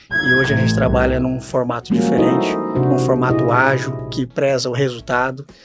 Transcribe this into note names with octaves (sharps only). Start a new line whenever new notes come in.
G#6
A1
C2
F3 G3 G#3 A#3 C#4 F#4
D#4 E4 F#4 A4 C5 D#5
C3 D4 F#4 C5
A#2 E4 G#4 D#5